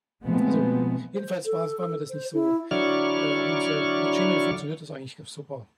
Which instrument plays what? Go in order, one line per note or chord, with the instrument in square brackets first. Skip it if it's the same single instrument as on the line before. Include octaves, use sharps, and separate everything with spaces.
[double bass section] B2 F3 G#3 A3 B3 C4
[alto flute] C5
A4
C5
E4
[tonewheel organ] D3 F#3 E4 D5 C#6 F6